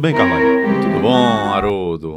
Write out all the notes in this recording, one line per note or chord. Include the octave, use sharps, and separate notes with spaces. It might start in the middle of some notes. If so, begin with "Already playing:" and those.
C4 E4 A#4 C#5
C#3 E3 G3 G#3 C4 G4
G#3 F#4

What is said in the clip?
bem, Carlyle? Tudo bom, Haroldo?